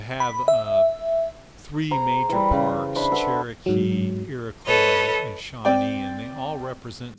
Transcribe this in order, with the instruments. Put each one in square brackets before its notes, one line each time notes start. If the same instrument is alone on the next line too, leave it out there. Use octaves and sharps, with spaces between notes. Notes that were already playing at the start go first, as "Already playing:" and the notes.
[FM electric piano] B5
E5
[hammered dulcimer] G#4 C5 A#5
E3 G3
C#3
D4 C5 E5 B5
A4 B4 E5 F#5
[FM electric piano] G#2 F#3
[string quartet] A4 B4 C#5 D#5
[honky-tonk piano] C4 D5 G5